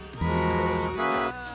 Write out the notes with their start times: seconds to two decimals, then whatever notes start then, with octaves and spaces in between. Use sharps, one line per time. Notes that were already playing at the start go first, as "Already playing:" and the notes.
0.21 E2 F3 G#3 F#4 A#4 B5
0.98 A#3 C#4 F#4 G#4 B4 E5